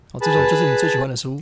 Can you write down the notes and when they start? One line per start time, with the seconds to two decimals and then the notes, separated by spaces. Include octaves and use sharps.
0.21 G#4 B4 A5 B5